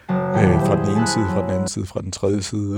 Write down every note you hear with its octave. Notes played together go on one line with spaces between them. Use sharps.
F#1 F#3 A5 C7
D#1 A2 G3 E4 G4 G5
G#4 C5
G#5 A5 B5 C6 E6 F#6
F#3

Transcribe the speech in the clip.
øh, fra den ene side, fra den anden side, fra den tredje side.